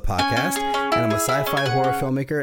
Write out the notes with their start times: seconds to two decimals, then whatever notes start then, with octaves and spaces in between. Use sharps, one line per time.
0.19 C#4 G#5
0.37 C#4
0.56 G#4
0.74 C#4
0.92 E4
1.10 G#4
1.29 E4
1.46 C#4
1.57 G#5
1.65 G#4 F#5
1.84 C#4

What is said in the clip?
the podcast, and I'm a sci fi horror filmmaker.